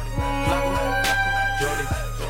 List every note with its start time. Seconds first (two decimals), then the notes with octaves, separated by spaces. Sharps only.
0.14 C#4 B4
0.87 G5